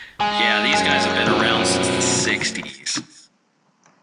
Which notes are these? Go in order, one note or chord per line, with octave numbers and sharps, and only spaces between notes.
G#3 G#5
F#2 G#5
B2 F3 F#3 A3 C4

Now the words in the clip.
Yeah, these guys have been around since the '60s.